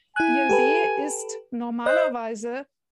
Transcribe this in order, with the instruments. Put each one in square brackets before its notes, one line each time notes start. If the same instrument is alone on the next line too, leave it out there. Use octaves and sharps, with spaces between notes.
[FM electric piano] E4 F#6 [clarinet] G#5
[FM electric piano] G4 A4 B4
[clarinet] C5 [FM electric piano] D#5 F#6